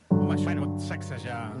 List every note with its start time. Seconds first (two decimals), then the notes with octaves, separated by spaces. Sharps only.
0.10 G2 D3 F#3